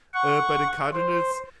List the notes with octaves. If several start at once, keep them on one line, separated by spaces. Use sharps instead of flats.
F#5 C#6
C5